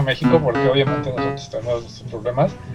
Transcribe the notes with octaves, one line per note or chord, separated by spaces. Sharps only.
B2
C#3
D3
C#3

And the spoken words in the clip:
México, porque obviamente nosotros tenemos nuestros problemas,